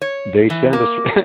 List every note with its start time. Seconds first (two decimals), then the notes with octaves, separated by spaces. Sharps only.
0.02 C#5
0.50 E3
0.73 A#3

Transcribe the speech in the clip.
they send us